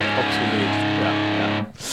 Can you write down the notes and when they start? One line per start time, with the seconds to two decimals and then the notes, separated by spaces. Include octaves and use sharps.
0.01 G#2 C#4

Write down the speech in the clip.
Obsolet. Ja, ja.